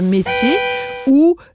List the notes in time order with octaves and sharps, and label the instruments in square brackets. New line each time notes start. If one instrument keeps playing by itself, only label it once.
[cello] B4 G5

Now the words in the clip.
métiers où